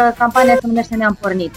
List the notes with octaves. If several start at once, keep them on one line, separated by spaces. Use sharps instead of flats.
C5